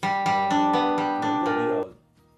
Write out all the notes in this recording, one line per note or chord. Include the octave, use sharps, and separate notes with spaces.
G3
G3
D4
B3
G3
D4
A#2